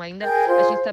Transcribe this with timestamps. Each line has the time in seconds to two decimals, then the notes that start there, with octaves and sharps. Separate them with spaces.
0.23 G#4 A#4 G5 G6
0.47 F4 G#4 C5 C6
0.72 C5